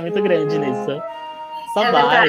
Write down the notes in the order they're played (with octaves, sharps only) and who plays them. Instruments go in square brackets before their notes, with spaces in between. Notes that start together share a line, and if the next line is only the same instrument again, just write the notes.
[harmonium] G#3 [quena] G#4
[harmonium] G#3 C4 F4
[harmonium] D#4 [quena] E5
[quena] A#5
[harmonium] D#3 A#3 B3 [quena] D#6